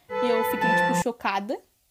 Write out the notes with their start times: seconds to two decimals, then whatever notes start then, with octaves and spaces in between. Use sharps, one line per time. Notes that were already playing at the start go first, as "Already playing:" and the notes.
0.11 A4 B4
0.61 F3 A5